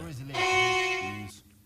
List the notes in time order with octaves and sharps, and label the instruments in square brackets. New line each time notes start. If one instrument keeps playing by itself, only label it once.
[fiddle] F4 F#4